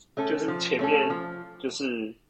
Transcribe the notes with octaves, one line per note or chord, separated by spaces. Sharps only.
A3 C#4 A4
F3
A3 C#4 A4
F3